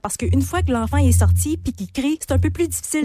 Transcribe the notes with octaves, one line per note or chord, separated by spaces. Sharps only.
F2
E2
F2
F2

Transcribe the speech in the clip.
Parce qu'une fois que l'enfant est sorti puis qu'il crie, c'est un peu plus difficile